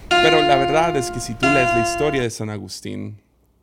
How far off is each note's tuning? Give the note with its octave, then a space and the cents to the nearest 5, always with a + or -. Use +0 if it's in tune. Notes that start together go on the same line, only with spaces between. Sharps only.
F4 +5
F4 -25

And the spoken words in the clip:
Pero la verdad es que si tú lees la historia de San Agustín,